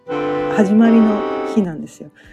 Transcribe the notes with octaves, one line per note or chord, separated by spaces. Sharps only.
D3 C4 F4 A4 B4
C4 C#4 D#4 F#4 G4 A4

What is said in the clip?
始まりの日なんですよ。